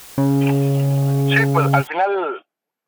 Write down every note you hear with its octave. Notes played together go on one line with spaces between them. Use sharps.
C#3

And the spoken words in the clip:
Sí, pues al final